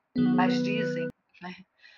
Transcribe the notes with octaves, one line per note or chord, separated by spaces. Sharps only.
D#3 F#3 B3 G#4
F#4
G#4
B4